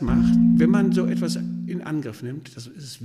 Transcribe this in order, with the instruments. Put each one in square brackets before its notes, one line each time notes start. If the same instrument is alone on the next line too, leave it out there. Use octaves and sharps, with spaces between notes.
[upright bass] F3 A#3